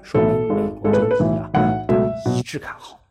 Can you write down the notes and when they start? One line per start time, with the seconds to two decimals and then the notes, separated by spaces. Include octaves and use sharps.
0.15 B1 A2 E3 A4
0.50 G#1 G#2 G#3
0.84 G#1 G#2 G#3 A4
0.93 B4
1.02 A4
1.11 B4
1.19 B1 A2 E3
1.54 B1 A2 E3 F#5
1.89 C#2 B2 F#3 A3 E5
2.26 B2 F#3